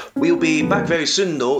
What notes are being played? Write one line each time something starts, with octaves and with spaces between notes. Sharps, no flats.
C#4
C4
F2 D3 G3 B3
A#3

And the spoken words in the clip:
We'll be back very soon, though.